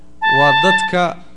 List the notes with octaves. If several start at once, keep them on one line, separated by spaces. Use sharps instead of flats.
A5